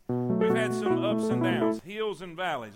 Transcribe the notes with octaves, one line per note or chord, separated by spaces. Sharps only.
B2
F#3 A3
A4
B2 F#4
A3
F#4
B2 E4
A3
A4
B2 F#4
E4
A3 F#4
E4 A4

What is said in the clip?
We've had some ups and downs, hills and valleys.